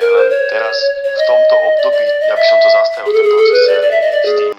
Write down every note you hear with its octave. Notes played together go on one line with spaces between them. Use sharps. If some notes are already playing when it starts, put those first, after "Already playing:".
A#4
C5
C#5
C#5
D#5
D5
D5
D5
D#5
E5
G#4
A4
G#4
A4
B4
D5
D5
E5
D#5
D5
G#4